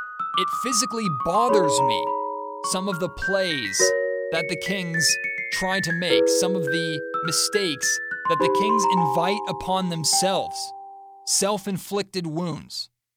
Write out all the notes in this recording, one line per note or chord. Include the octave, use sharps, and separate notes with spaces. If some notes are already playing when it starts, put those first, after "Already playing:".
Already playing: D#6 F#6
E6
D6
D#6
D#6
D#6
C#6
C6
D#4 G#4 C#5 B5
B5
A#5
B5
C#6
F6
G6
A#6
B6
F#4 A#4 C#5 A#6
C#7
B6
A6
D#7
C#7
C7
A#6
A6
G#6
E4 G#4 B4
G6
E6
F6
G#6
A6
F#6
C6
D#4 G4 C5 B5
B5
C6
A#5
G#5
G5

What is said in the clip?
it physically bothers me. Some of the plays that the Kings try to make, some of the mistakes that the Kings invite upon themselves, self inflicted wounds.